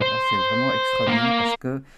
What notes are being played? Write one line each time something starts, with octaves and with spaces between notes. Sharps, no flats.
C5
A#3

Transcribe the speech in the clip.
Là, c'est vraiment extraordinaire parce que